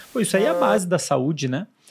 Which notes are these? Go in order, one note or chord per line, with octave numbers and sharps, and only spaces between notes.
F3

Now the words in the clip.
Pô, isso aí é a base da saúde, né?